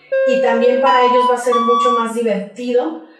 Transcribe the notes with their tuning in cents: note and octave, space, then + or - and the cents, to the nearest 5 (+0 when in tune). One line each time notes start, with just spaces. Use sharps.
C5 +35
B5 +10
D6 -45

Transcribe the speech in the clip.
y también para ellos va a ser mucho más divertido